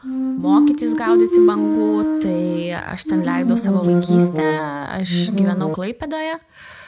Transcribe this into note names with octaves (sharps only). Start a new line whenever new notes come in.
C4
D4
D#4
F4
F4
D#4
D#4
C4
A#3
G3
F3
F3
D#3
F3
A3
G3
D#3